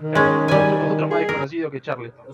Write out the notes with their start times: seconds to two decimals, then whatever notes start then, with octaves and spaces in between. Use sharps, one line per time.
0.01 D#3
0.15 G#3 C#4
0.48 G3 G#5
1.10 G#4
1.29 A#4